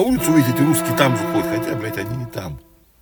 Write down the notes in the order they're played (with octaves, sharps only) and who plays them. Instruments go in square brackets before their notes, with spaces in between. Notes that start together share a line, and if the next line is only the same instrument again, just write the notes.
[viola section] F3 E4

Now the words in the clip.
улицу увидеть, русские там же ходят? Хотя, блядь, они не там.